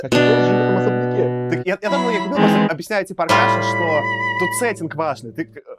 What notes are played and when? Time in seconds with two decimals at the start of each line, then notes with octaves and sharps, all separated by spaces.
0.12 B2 D4
1.85 F#3 E4 B5
2.34 D#3 E3 G#3 B3 C4
3.29 A2 G3 F4 B5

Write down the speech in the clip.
хочу тоже жить в этом особняке. Так я, я тоже многие купил, просто объясняю типа Аркаша, что тут сеттинг важный. Ты, э,